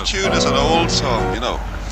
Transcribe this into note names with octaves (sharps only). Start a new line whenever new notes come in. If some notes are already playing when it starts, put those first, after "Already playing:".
B1 A#2 G#3 B3 C#5 E5
A#1 A#2 F#3 A#3
F#4 A#4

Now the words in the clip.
The tune is an old song, you know.